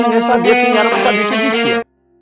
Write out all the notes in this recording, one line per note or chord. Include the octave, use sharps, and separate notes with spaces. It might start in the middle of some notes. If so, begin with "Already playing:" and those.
Already playing: A#3
B3
A#3
G3
G#3
A3
A#3
A#3